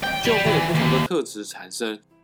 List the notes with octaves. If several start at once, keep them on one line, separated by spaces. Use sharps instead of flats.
G5
G3
E3
D#2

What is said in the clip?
就会有不同的特质产生。